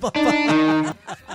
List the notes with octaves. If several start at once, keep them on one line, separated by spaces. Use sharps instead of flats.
D4 D#4
D#3 D#4